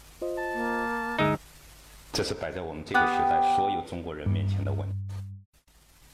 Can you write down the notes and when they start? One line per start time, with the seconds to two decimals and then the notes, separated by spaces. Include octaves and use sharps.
0.22 F4 C5 D#5
0.38 A5
0.54 A#3
1.19 D2 G2 D3 G#3 D#4 E5
2.94 B3 G4 D#6 F#6
4.26 G2